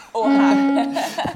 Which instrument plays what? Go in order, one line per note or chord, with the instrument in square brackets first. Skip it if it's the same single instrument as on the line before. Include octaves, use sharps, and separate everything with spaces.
[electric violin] C#4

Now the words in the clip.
Oha.